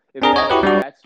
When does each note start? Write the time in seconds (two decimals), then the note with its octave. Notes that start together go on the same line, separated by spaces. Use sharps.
0.22 C4 D4 G#4 A#4 A#5
0.36 C#5 D#5
0.50 E4 F#4 G4 B4
0.63 G3 D4 F#4